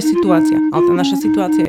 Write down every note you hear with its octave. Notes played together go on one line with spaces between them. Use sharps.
D#4
F4
D#4
F4
C#4
D#4
D#4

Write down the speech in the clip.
situácia. Ale tá naša situácia